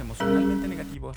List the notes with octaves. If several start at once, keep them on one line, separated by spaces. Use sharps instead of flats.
G3 C#4 G#4 A#4